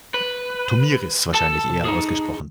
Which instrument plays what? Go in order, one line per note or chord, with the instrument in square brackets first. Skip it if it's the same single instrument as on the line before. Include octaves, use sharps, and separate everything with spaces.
[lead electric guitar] B4
A4 A5
D#4 G#4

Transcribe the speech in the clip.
Tomiris wahrscheinlich eher Tomiris. ausgesprochen.